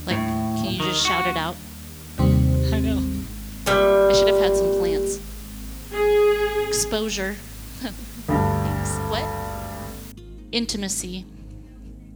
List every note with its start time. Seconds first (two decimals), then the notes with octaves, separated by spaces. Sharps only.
0.11 A2
0.80 D#3
1.05 F#4
2.19 D#2 C3 G3 C4
3.66 A#2 G3 E5
5.94 G#4
8.29 D2 G2